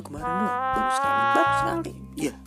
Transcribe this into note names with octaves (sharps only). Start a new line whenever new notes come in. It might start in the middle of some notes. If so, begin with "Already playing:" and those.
B3
C4
C#4